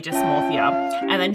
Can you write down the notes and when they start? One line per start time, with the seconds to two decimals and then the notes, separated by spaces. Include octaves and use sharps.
0.11 C#4 F4 C#5 E5 G5 A5
0.55 F5
1.01 C#4 E4 G4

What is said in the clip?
dysmorphia. And then